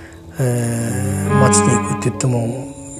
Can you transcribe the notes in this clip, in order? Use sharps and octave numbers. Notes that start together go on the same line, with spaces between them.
G2
G#3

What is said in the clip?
えー、街に行くって言っても